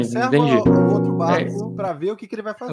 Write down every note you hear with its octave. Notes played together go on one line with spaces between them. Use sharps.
B2 F3 B3 C#4 F#4 A#4